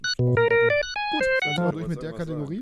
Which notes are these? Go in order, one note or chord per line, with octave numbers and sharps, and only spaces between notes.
F#6
B2
A#4
A#4
D5
F#6
G#5
C5
F#5
F3